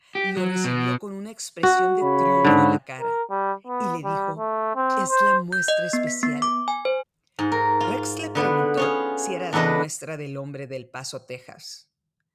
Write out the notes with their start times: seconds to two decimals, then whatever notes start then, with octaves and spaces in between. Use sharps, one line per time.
0.15 G4
0.37 F#3
0.64 B2
1.63 F#4
2.03 C#3 C#5 B5
2.45 G#2 D3
3.00 A#4
3.30 G3
3.67 B3
4.04 G3
4.38 A3
4.76 C4
5.09 C5
5.52 G6
5.68 D#5
5.93 B3
6.07 B6
6.23 B3
6.42 D6
6.68 G#5
6.85 C5
7.39 G#2
7.52 A#4
7.80 F4
8.35 D3 B3 B4
8.77 C#4 F4 G#4
9.53 E2 D4 A4 B4 D#5